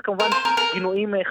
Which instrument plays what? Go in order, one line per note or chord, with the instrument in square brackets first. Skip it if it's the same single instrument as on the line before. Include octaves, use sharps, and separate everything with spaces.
[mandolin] A#4
C5
A#4
A#4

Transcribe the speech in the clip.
כמובן, גינויים